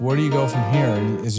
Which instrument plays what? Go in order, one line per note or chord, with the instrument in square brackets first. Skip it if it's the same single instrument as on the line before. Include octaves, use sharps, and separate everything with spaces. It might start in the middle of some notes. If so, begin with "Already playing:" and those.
Already playing: [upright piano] A#3
[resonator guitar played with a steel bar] G3
D#4 A#4
[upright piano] F3 [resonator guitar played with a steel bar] G3
[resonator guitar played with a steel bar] D#4 A#4
[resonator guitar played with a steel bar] G2 [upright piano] G3